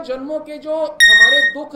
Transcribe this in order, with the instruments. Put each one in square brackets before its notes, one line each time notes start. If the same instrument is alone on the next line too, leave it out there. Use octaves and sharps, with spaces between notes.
[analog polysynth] A#6